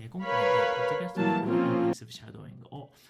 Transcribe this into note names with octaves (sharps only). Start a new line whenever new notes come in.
A#4 B4 C#5 F5 B5
E3 F#3 G3 A#3 A5
F3 A#3 C4 C#4 F4